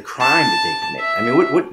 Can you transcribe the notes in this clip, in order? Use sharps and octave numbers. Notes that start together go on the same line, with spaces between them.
A5
E5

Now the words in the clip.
crime that they commit. I mean, what, what,